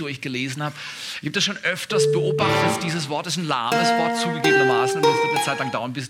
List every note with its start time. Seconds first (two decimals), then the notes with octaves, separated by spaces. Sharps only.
1.91 D3 A4
2.40 A2 G3
3.72 A#3
4.44 G4
5.03 A#4
5.36 G#5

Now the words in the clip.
durchgelesen habe, ich habe das schon öfters beobachtet. Dieses Wort ist ein lahmes Wort zugegebenermaßen und es wird eine Zeit lang dauern, bis